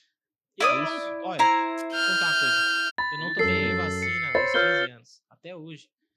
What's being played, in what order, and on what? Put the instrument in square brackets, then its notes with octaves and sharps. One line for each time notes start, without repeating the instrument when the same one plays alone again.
[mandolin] E4 D5 D#6
E4 C5 A#5
[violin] F6 G6
[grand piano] B5 [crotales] A6
[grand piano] F#2 A4 [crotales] E6 C7
[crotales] C#7
[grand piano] C5 C#5 B5 [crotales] A6
[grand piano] F4 B4 C#5 [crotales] F6 G6 G7